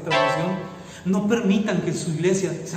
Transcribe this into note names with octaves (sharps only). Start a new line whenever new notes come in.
C5 C#5 E5 G5 A5 B5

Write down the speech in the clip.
transmisión, no permitan que en su iglesia se